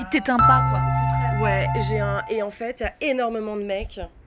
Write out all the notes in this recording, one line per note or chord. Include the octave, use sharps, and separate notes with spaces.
C2 C3 F5 A5 E6